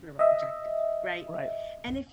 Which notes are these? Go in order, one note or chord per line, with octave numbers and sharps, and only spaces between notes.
D#5 E5